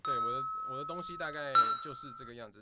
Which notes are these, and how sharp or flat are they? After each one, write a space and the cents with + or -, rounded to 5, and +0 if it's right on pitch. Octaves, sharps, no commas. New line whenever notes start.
E6 -35
E6 +35